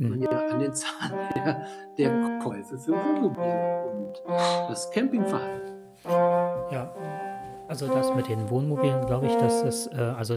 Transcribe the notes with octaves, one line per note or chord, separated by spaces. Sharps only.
D#4
G3
A#3
G3
F3
F3
G3
F3
G3
C4
C4
A#3